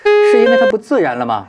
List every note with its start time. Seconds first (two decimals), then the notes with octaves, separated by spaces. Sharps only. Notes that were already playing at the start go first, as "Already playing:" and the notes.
0.06 G#4
0.46 C5